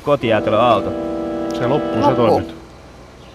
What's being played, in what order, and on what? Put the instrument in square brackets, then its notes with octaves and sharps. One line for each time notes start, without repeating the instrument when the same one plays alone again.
[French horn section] E3 G3 A#3 B3 E4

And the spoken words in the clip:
kotijäätelöauto? Se loppuu Loppuu. se toiminta.